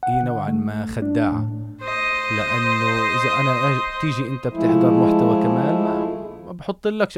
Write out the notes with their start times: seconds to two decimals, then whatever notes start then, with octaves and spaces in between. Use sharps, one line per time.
0.03 F#5
0.23 D3
0.48 A3
1.02 D4
1.32 A2
1.82 C5 D#5
4.53 F3 G#3 A3 E4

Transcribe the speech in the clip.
هي نوعا ما خداعة. لأنه إذا أنا بتيجي أنت بتحضر محتوى كمان ما بتحطلكش